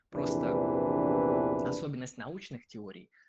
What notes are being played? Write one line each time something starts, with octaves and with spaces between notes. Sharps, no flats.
A#1 E2 C3 E3 D4 B4